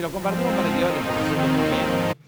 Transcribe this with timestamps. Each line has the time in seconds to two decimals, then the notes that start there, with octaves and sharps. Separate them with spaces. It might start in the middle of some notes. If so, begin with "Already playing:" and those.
0.11 G#2 F3 C4
0.64 F2 D#3 D#4
1.17 D#2 D#3 C4
1.69 G#2 F3 D#4